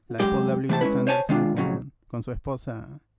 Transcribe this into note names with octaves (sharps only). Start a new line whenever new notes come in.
F#2 G#3 G4
E3 A3 C4 A5
G#3 C#4 E4 B4
C5 C#5 G#5 A5
D#3 G#3 D4 F4
F2 A2 C#3 F#3